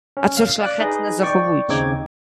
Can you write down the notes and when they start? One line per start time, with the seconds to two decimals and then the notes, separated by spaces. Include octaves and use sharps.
0.17 C#4
0.37 F5
0.61 D5 D6 F#6
0.80 D#4 G#4 B4 D#5
1.23 D5 G5 C#6
1.68 D#2 C#3 C4 D#4 D6 G#6